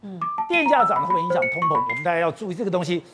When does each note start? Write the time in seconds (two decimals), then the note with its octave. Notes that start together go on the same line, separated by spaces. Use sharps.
0.22 D6
0.38 A5
0.54 D#7
0.66 A#5
0.80 E6
0.96 B5
1.10 B5
1.30 C5
1.42 C#7
1.62 C#6
1.75 B5
1.90 C7